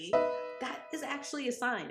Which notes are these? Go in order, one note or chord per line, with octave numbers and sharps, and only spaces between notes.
B4 D#5 E5